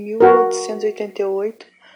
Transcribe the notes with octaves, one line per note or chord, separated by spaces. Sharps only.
F#4 A#4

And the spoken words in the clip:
1888,